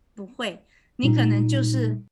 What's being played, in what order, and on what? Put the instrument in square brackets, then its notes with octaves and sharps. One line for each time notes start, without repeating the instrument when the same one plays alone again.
[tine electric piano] A#2 G3 D#4